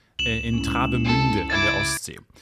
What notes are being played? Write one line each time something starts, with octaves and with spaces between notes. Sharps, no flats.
C#2 E7 F#7
G#3 C#4 E4
A4
E4 D6 G#6 A6